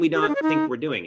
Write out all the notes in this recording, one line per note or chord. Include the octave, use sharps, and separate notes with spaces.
G4
G#4
D4
C#5
D#4